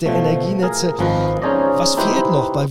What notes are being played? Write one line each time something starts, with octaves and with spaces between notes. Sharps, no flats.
B2 F3 A3
G#4 A#4
G#1 F3 B4 D#5
C#4 D#4 G#4 C5 D5 D#5
D#4 E4 G4 B4 C5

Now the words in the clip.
der Energienetze. Was fehlt noch? Bei